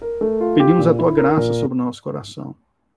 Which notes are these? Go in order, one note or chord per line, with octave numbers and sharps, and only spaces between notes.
A#4
A3
F4
G4
A#2
E4
A#4
A#2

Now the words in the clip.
Pedimos a tua graça sobre o nosso coração